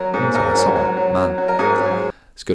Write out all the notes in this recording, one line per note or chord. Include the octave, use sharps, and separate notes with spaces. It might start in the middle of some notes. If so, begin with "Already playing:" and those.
Already playing: F#3 A#4
G#2
G#2 A#4
F#3
F#3
F#3
F#3
F#3
A#4
G#2 G#4
F#3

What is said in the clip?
Mm. Som jag sa. Men Ska